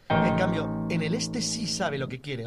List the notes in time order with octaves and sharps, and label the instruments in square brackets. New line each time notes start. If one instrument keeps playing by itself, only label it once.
[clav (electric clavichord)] A1 D#3 D#4 G5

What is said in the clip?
En cambio, en el este sí sabe lo que quiere.